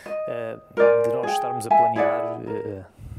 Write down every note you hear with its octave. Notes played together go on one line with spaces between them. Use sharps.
D#5
A#4 C5 D5 G#5
G#4 G5
A4 E5 G#5 A5
E4 G#4 D5 F#5
A#4